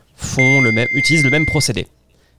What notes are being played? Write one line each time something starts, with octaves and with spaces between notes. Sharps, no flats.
C7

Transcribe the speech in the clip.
font le même, utilisent le même procédé.